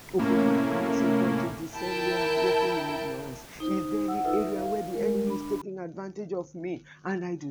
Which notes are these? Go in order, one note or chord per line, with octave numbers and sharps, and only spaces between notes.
A2 C3 A3 A#3 C#4 E4
E4 A#4 G5 A5
D#4 C5
F#5 E6
D#4 F4 A4 B4 E5
F4 F5
G#3 A#4
D4 B5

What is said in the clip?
Open my eyes, oh God, to discern where I'm walking in ignorance. Is there any area where the enemy is taking advantage of me and I do